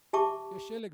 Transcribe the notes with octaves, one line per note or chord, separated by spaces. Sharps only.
G4 E5 A5 C#6 D6